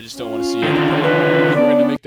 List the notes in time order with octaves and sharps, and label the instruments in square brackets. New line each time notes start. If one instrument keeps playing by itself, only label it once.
[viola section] C#4 F4
[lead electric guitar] D3 D#3
[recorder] B4
[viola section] B3 C#4 D4 [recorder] D5